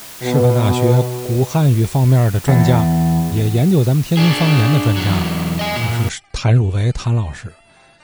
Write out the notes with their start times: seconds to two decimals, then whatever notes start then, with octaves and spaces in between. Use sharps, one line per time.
0.23 B2
2.48 E2
4.17 D4 G#4
4.96 E2 F#3
5.59 D#5 G#5
5.76 A#2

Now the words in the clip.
师范大学古汉语方面的专家，也研究咱们天津方言的专家，就是谭汝为谭老师。